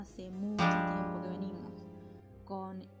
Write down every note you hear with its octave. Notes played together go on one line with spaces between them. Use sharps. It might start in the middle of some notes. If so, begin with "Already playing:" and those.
F3 G3 G#3 D4